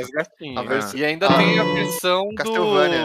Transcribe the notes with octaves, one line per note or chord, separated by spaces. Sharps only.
D3 F3 F#3 D4 B4 C#5 A#5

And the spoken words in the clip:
É as gatinhas. A versão- E ainda a- tem a versão Castlevania.